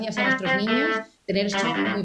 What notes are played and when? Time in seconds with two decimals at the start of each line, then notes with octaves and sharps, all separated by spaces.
0.18 B3
0.24 C4
0.46 C4
0.68 A3
1.54 G3
1.64 E3
1.76 G2
1.85 A2